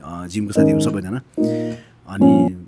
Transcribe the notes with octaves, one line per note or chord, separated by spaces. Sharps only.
G#2 D#3 C#4 A#4 D#5
A#2 A#3 D#4
A#2 F3 C#4